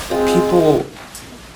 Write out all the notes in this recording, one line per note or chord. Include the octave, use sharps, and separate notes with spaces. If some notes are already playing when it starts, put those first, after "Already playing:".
G#3 C4 F4